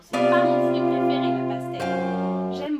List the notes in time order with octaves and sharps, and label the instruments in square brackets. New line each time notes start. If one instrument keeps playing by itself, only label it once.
[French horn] C3 [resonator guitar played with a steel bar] B3 D5 F5 [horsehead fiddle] F4
[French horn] F#2 [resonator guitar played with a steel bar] C5 F5 G5